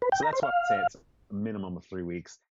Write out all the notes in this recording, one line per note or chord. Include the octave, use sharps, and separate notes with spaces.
B4
G5
A#5
C5
F5